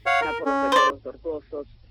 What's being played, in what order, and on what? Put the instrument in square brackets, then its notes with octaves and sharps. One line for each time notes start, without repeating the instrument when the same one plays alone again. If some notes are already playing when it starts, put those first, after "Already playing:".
[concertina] C#5 F5 F#5
A#4
C#4
[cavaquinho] C5 D5